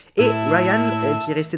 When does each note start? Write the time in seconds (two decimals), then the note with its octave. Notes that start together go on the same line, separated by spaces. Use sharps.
0.19 A2 E4 E5 A5